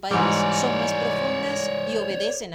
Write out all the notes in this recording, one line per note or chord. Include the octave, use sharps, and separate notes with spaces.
G#2 E3 G3 C#5 D5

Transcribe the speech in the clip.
país son más profundas y obedecen